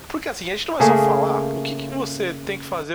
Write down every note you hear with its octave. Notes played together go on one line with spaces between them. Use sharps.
C#3 A3 A#3 G#4